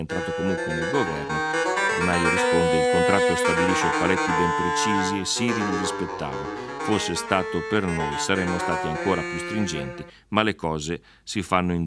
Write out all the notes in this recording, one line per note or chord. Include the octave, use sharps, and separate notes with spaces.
E3
F3
F3
E3
D#3
C#3
D#3
E3
F#3
G3
A3
A#3
C4
A#3
B3
A#3
E3
D#3
D3
D#3
E3
D#3
D3
B2
A#2
G#2
G#2
G2
F#2
G2
G#2
B2
C#3
D#3
G#3
A#3
A3
G#3
G#3
D3
D3
F3
D#3
F#3
F#3
F3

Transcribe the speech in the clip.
entrato comunque nel governo. Di Maio risponde il contratto stabilisce paletti ben precisi e Siri li rispettava. Fosse stato per noi saremmo stati ancora più stringenti, ma le cose si fanno in